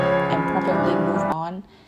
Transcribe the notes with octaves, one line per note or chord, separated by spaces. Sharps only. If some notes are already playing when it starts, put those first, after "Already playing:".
Already playing: C#2 C#3 F3 C#5
C#2 C#3 F3
G2 E3 G3
E3 G3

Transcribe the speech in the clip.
and probably yeah. move on